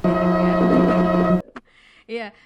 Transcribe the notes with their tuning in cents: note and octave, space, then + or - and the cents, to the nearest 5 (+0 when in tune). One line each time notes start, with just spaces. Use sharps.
F3 +45 E4 +5 D#5 +30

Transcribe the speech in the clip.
ya dok ya? Iya,